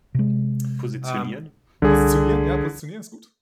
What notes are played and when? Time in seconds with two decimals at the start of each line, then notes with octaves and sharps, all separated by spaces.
0.15 C3 G#3
1.82 C2 D3 G3 G#4